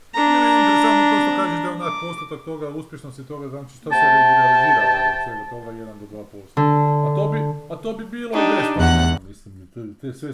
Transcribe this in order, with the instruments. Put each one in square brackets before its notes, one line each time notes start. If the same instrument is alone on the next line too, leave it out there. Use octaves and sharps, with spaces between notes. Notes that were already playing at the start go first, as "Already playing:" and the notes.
[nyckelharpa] D4 A#5
D6
[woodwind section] C3 G5 A5
[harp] D3
[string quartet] D4 D#4 G4
E2 F#5 F#6